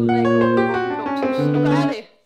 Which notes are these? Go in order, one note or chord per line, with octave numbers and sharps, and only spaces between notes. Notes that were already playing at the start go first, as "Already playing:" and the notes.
Already playing: A#2
F#5
C#5
C5
G4
F#4
D4
C#4
C4
D3 B3
B3
C#4